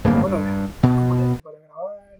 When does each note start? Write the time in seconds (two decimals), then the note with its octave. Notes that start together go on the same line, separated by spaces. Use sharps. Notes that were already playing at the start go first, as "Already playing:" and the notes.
0.04 D1 G1 G2 A#3
0.27 G2
0.83 B2